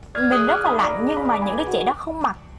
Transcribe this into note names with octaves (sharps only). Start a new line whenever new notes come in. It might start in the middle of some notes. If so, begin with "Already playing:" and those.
D5 F6 G#6
G#4 D#6 F#6
F5 D6 F6
D#4 B5 D#6
D5 A#5 D6
G#4
F5 B5
D#4 D6
G#5 B5
B4
F#4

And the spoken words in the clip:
mình rất là lạnh nhưng mà những đứa trẻ đó không mặc